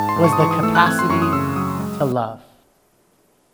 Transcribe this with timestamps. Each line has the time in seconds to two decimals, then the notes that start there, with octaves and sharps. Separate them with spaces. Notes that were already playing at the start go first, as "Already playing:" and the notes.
Already playing: G#2 A5
0.09 C6
0.16 G#2
0.24 C#6
0.33 D#6
0.40 E3 C#6
0.51 D#6
0.63 A3 E6
0.75 F#6
0.86 C4 G#6
0.99 C6
1.09 F#2 C#6
1.22 D#6
1.33 C#3 E6
1.56 F#3 D#6
1.79 G#3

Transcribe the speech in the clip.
was the capacity to love.